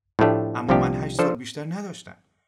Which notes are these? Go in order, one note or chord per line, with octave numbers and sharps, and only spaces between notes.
A2 F3 A3 D4 G4
C2 C3 F3 D4 G4
F3 D4 A4 C5